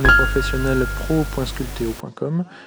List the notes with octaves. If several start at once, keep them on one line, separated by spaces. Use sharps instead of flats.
G1 F6 G#6